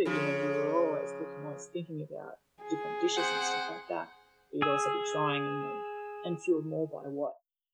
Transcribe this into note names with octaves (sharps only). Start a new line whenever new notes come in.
C#3 F3
G#4
C4 C5 F#5
G#4 E6